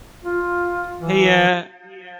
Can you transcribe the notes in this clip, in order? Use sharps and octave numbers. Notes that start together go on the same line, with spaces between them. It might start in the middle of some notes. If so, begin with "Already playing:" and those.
F4
E3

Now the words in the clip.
هي